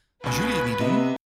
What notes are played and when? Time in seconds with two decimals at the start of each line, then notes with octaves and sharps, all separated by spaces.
0.24 C#2 B2 B4 G#5
0.80 C3 B3 D#5 E5